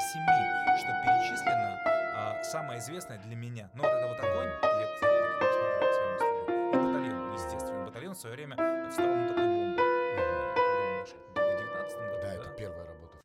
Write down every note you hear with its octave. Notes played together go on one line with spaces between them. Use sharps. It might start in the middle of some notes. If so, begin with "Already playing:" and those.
Already playing: G5
F#5
F#5
F#5
F5
E5
D#5
C#5
D#5
D5
C5
C5
A#4
F4
C4
E4
F4
F4
B4
C5
B4
D5